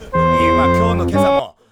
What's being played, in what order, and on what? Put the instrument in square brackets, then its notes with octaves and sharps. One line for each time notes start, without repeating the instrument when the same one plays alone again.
[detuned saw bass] E2 [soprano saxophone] C5
[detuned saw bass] E2
F2
[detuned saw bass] G2 [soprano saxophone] C#4